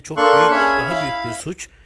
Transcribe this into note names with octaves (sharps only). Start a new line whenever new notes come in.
A#3 D4 A4 C6 C#6 F#6
C#4 G#4 C#5 E5 B5
E4 F5 B5